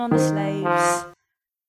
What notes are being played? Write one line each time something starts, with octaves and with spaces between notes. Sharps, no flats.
D#3 C5
F3